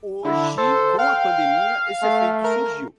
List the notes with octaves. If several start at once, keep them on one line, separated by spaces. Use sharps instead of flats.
D3 E4
A4 C5
F5 G5
A3
A#4